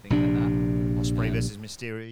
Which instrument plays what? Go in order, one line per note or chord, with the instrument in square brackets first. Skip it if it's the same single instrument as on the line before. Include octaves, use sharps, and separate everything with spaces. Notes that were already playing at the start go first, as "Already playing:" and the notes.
[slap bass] A#1 C3 D4